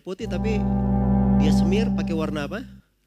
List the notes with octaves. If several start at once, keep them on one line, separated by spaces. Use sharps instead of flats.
B1 G3